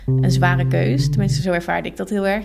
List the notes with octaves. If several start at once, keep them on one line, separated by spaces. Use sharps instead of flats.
C3
D3
B2